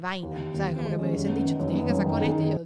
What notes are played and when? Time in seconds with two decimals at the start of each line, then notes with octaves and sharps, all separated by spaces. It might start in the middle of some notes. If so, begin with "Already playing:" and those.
0.23 D#2
0.38 D#2
0.54 D#2
0.69 D#2
0.84 G#3
0.99 C#4
1.14 F#2
1.30 B3
1.44 D#3
1.60 F#2
1.75 B3
1.90 F#2
2.05 D#3
2.20 G#4
2.35 D#3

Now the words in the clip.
vaina, ¿sabes? Como que me hubiesen dicho, te tienes que casar con este, y yo,